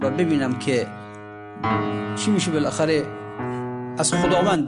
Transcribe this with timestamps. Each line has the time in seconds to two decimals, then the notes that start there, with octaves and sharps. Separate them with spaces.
0.01 G#2
1.64 A2
1.70 G#2
3.39 B2
4.12 F3
4.23 D3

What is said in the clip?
و ببینم که چی میشه بالاخره از خداوند